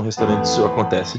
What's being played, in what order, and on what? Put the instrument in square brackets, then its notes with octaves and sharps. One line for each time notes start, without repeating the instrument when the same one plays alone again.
[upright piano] F2 E3 A3 C4 [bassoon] B3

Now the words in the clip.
restaurante isso acontece.